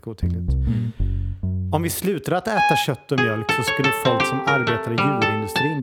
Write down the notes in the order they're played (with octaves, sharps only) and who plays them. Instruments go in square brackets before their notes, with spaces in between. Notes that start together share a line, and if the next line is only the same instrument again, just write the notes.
[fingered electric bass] F2
C2
A#2
F#1
F#2
[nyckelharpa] G#5
[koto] G#4
A4
C#5
A4
C4
G4
A#4
A3
G3
A4
A5